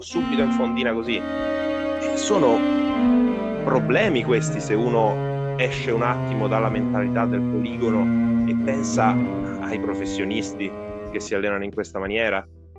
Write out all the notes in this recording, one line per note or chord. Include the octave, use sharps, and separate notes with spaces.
A#3 C4
C#4 D#4
C#4 D#4
C4 D4
A3 B3
G3 A3
D#3
C3
D#3
C#3
C3
B2
A#2
G#2
B2
G2
G2
G#2